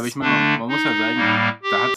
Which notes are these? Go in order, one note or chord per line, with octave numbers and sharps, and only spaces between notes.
D3 A3 D4
D#4
A2 G3 A#3
G4